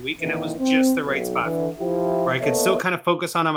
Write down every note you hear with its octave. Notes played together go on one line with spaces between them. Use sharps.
F2 A#2 D#3 E3
C4
B1
D3 E3
F3 E4 G4
A#3 B3 A4 C#5 D#5 E5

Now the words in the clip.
week, and that was just the right spot for me. Where I could still kind of focus on them.